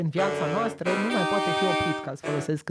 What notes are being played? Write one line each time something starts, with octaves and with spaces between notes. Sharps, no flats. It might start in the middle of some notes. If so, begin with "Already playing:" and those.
F#2 D3
G#2 B2 G3 G#3 C4 D#4
D#4 G4
D3 E3 F#3